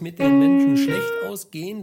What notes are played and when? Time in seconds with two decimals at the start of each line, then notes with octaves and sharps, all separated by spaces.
0.20 C#4
0.88 A#4